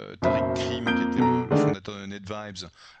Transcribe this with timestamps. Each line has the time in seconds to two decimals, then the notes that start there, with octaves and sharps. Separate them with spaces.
0.22 F#1 B1 F#2 C5 E5 B5
0.86 F2 A#3 G6 D7 G7
1.18 B2 A4 A#5
1.51 D3 D#3 G#3 A3 D4